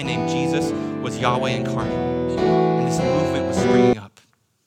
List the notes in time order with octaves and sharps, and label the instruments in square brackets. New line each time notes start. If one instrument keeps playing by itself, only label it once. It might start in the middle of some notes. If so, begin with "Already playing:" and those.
[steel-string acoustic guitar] G2 E3 G3 B3
G2 D3 A3 C4
E2 C3 F#3 A3
E2 B2 F#3 B3
A2 E3 A3 D4 F#4
F#2 F#3 C4 E4
E2 B2 G3 B3 F#4